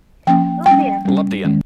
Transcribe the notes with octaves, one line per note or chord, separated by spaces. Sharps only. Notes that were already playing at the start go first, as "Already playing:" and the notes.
F3 A#3 C#4 G5
G3 C#4 G5
G3 C#4
D#3 G#3 C#4